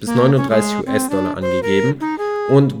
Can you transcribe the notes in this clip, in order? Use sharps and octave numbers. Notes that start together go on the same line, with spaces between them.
A#3
C#4
G#3
C4
D4
C5
A#4
D#4
G#4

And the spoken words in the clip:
bis 39 US-Dollar angegeben und